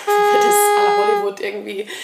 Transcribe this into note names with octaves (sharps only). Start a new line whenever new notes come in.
G#4